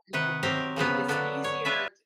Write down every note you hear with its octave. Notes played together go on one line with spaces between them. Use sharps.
C3 D#3 B4 F#5
F#3 C4 G4 A#4
C#3 F3 F#3 B3
D3 F#3 B3 D4
C#5
D4 F4 B4 D5 E5